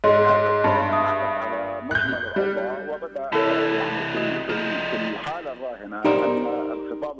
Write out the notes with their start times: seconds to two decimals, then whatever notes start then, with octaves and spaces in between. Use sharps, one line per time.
0.04 G#2 G#3 C#5 D#5 C6
0.64 G2 A5 B5
0.89 E5 D#6
1.91 F#6 G6
2.36 G3
3.32 C3 E3 E4 A4 A#4 C#5 A5
4.17 F#4 D#5
4.50 F3 D#4 G#4
6.04 D#4 G4 A#4 C5 D5